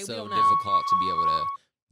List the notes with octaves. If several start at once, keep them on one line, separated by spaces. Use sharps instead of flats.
C#6